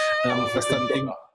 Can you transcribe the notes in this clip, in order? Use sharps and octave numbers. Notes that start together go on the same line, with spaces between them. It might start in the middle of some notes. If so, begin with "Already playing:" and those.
Already playing: D#5
D5
D5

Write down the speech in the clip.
Ähm, das dann irgendwie